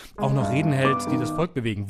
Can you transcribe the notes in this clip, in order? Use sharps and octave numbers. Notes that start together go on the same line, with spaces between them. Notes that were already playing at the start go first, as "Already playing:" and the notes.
G#3
G2
G2
B3 D6
D#3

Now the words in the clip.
auch noch Reden hält, die das Volk bewegen.